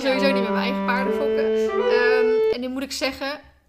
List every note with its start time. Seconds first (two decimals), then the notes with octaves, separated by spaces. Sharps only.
0.12 G3
0.27 G3
0.43 G3
1.06 A3
1.68 G4
1.79 B4
1.90 A4
2.00 A4